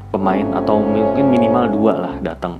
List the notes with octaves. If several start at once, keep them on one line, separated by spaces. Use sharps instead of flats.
F2 C3 A3 C#4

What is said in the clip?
pemain atau mungkin minimal dua lah datang.